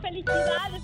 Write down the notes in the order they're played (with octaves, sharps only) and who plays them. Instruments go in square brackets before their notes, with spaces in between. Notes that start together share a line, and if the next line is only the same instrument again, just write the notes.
[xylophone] B4 D5 F#5 F#6